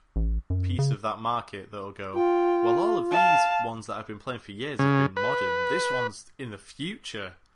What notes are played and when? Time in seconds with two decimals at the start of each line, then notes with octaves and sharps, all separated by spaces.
0.16 A1
0.50 F#2
0.79 C#3
2.14 F4 G5
3.11 F5 A5
4.79 C#3
5.17 B4